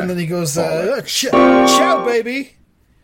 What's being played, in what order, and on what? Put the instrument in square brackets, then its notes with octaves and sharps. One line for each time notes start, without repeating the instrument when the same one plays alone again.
[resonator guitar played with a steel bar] F3 G4 [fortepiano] C4 [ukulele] F4 A#4 D5 [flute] C#6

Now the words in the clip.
And then he goes, uh, ch- "Ciao, baby."